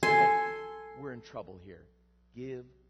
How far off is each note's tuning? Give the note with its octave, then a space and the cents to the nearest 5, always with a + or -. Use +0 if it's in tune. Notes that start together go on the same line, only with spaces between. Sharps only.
A4 +0 G#5 +0 C6 +0